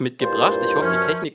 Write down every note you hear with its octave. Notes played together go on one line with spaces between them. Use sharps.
G2 A#2 E4 F4 C5
F#2 F3 C#4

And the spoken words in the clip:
mitgebracht. Ich hoffe, die Technik